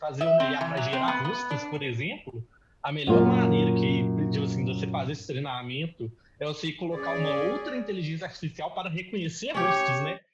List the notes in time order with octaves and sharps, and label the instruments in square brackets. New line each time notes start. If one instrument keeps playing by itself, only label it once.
[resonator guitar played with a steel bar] E5
C4
E3
F#3
C4
B3
B3
D4
[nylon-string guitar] F#2 A#2 F4 A#4
[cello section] C#4 G#4 D5
[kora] C#4 G4 [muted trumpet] C#5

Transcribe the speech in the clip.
fazer uma IA para gerar rostos, por exemplo, a melhor maneira que tipo assim, de você fazer esse treinamento é você colocar uma outra inteligência artificial para reconhecer rostos, né?